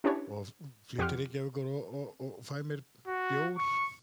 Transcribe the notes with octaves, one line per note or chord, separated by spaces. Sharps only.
C#4 D4 E4 G4 B4 C#5
F2 G4 F#5 C6 D6 F6
F#4
C#6